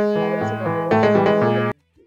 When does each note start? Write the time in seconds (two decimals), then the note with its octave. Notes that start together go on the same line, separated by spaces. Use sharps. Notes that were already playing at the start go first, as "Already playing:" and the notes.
Already playing: G#3
0.15 E3
0.41 A2
0.66 E3
0.91 A2 A3
1.03 G#3
1.15 E3 G3
1.26 G#3
1.41 A#2